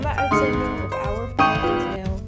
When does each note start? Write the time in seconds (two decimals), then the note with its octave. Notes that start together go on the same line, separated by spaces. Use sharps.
0.18 G5 F6
0.31 D2 G#2 G#3 C6 D#6 C#7
0.92 C5
1.39 G#1 G5 C#6 D#6 G6 D#7
1.63 F4 B4 G5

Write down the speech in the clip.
de uitzending op hourofpower.nl